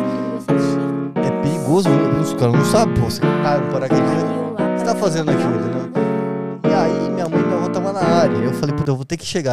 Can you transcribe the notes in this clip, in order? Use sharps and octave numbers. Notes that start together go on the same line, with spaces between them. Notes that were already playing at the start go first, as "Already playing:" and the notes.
Already playing: B2 G3 C4 D#4
C#3 F3 A3 C#4
F#3 A#3 D#4
E3 G#3 C#4 E4
A#2 F3 G#3
D3 F3 A3 D4
A2 E3 A3 C4 D#4
F#3 B3 D#4
F3 G#3 B3 E4
C#3 F#3 A3
C#3 F#3 A#3 D#4
A#2 F3 A3 D4
A#2 F3 G#3 B3
D3